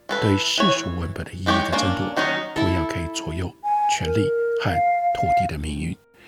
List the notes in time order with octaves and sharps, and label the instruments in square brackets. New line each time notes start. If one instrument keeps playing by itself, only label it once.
[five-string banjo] E3 A4 B4
E3 C#5
E3 G#3 G4 G#4 C#5
A#3 C#4 D4
D#3 F#3 C#4 D#4
[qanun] E4 A4
[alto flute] G#5
A#4
F5
F5